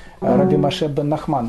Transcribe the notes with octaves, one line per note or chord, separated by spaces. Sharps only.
G3
B3
F#3